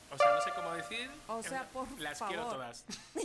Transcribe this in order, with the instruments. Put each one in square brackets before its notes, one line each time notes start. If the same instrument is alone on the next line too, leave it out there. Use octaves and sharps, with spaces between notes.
[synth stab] D5 F5